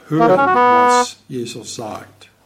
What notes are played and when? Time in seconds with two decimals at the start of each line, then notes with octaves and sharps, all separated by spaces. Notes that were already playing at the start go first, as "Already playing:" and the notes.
0.20 A#3
0.28 F#3
0.37 C#4
0.46 F#4
0.55 B3